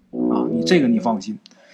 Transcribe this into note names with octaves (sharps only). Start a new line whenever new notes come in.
B1
E2
F#3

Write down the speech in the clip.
啊，你这个你放心。